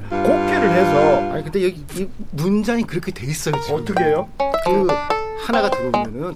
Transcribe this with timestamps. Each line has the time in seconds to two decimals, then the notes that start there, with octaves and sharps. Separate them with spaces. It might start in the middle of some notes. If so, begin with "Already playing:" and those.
0.12 G2 F4
3.53 A#4
3.97 G5
4.40 C#4
4.54 E5
4.66 F3
4.89 D4
5.10 A4
5.53 C4
5.72 C5
5.94 G#3